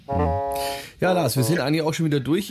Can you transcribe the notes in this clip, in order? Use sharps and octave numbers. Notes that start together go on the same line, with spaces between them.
C#3
D3
C#3
A2
A2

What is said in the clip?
Hm. Ja, Lars, wir sind eigentlich auch schon wieder durch.